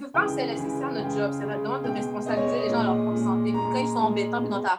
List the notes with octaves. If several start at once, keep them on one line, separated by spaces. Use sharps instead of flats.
C#3 E3 G#3 G5
C#3 E3 G#3
C#3 G#3 G5
C#3 G#3
B2 G#3 G5
B2 G#3 D#5
C#5
C#5
D#5
A#2 G#3
A#2 G#3
A#2 G#3 A#5
A#2 G#3
B2 G#3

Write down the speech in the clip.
veut pas en CLSC, c'est notre job. C'est vraiment de responsabiliser les gens à leur propre santé. Puis quand ils sont embêtants, puis dans ta